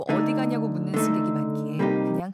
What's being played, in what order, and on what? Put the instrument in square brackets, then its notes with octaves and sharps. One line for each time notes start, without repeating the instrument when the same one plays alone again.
[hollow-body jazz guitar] D3 A3 D#4
D3 A3 D#4
C3 G3 A#3 D#4 G4